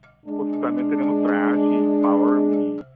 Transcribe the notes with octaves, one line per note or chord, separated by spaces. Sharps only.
G#3 D4